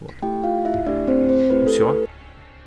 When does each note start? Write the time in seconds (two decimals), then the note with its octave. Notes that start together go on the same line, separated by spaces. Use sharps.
0.22 A3 E4 G4 G5
0.44 F4 F5
0.65 E4 E5
0.86 A3 D4 E4 G4 D5
1.07 C4 C5
1.29 C4 C5
1.50 A3 E4 G4 B4
1.67 A4
1.83 B4